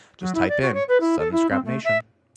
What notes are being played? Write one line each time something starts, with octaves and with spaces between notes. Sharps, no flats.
F#3
E4
D5
F#4
C#5
B4
E4
A4
E4
C4
A3
E5